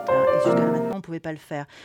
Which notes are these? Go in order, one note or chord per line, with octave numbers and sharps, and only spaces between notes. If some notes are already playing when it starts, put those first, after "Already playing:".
Already playing: D5 F5
C5
D5
C3 F3 A#3